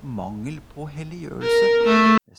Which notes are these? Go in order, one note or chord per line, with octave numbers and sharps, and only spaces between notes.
A#4
A3